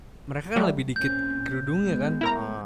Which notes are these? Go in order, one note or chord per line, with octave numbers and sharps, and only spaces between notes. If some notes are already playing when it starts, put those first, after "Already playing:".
F#3 G3 A3
A#2 C4 C#4 G6
G#3 B3
E4 A#4 A#5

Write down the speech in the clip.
mereka kan lebih dikit kerudungnya kan. ah, ah.